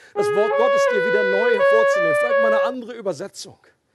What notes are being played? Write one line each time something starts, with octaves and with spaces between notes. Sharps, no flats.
G#4
C#5
B4
C#5
D5
C#5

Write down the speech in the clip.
Das Wort Gottes dir wieder neu hervorzunehmen. Vielleicht mal eine andere Übersetzung.